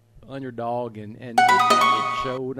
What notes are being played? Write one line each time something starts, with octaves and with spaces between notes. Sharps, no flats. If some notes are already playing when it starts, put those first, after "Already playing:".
F#5
B5
D#6
D#5
C#6